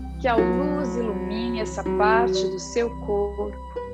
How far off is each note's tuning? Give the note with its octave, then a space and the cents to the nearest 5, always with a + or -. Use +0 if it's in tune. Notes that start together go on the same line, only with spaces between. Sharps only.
F#3 -35
F#3 +25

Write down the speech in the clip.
que a luz ilumine essa parte do seu corpo,